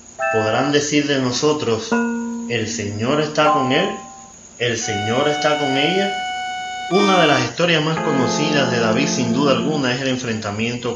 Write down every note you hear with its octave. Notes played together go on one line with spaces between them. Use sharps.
E5 G5 E6 G6 A6 E7
A#3 C5 A#5 B5
G5 C6
F#5
D#4 D6
F3 A3 G#4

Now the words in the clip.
Podrán decir de nosotros, el Señor está con él, el Señor está con ella. Una de las historias más conocidas de David sin duda alguna es el enfrentamiento